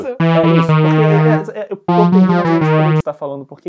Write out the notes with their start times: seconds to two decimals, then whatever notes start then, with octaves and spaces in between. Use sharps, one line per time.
0.20 E3
0.43 E3
0.69 D#3
1.88 F3
2.12 F#3
2.29 F3
2.45 E3
2.61 D#3